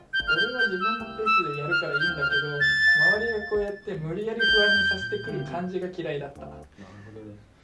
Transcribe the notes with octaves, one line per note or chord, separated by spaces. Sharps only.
G6
F6
G6
G6
E6
E6
F6
F6
G6
F6
G6
A6
G6